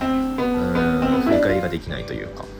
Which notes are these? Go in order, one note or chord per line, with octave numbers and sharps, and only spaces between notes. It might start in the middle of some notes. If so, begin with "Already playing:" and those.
C4
B3
B3
C4
B3
E4
D4
F4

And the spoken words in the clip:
うん振り返りができないというか。